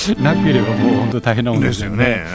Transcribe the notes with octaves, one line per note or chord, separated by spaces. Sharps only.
A#2 G3 D4 A5
A#5
A#2 G3 C4 A5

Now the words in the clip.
なければもう本当に大変なものですよね。